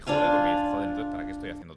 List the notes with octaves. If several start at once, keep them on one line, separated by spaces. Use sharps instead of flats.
D4 F4 F5 G#5